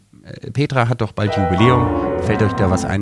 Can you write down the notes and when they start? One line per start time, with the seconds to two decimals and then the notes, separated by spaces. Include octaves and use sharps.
1.26 B4 D#5 E5 G5
1.58 F#1 D2 D4 A#4 B5 C#6
1.85 C#4 F4
2.02 F1 F#3 B4
2.25 G#2 B3 C4
2.55 F2 A2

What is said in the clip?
Petra hat doch bald Jubiläum. Fällt euch da was ein?